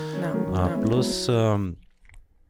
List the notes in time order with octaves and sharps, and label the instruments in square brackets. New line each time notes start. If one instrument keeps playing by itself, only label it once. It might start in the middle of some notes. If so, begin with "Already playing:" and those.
Already playing: [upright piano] D#3
C#4
[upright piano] D#3 [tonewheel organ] F#3 A3
[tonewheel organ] F#3
[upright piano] C#4
[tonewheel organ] G#3 B3 [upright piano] E4
[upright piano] F#3 [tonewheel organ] G#3 B3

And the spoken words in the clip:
da. Uh, da. Plus, uh,